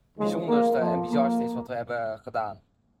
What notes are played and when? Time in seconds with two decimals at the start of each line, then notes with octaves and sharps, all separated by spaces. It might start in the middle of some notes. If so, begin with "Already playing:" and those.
0.17 D#2 C#3 F3 G#3
0.47 A#3
0.79 F2 F3
1.09 A#3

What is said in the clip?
bijzonderste en bizarste is wat we hebben gedaan.